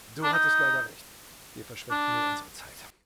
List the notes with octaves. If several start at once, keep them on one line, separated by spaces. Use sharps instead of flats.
D4
D#4
D4